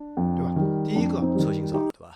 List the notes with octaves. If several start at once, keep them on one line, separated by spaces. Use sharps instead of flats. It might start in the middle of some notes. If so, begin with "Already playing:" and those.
Already playing: D4
F2
D#3
G3
F2 D4
C4 D#4
D#3 G3
D#4 G4